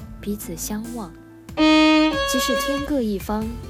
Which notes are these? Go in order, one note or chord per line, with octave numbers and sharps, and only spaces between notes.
D#4
C#5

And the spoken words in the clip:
彼此相望。即使天各一方，